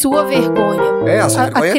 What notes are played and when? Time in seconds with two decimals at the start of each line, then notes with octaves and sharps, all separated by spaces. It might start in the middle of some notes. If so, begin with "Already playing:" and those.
0.11 G3 C5
0.34 E3 A#4
0.56 E3 C5
0.78 G3 A#4
1.01 A2
1.11 C5
1.22 A2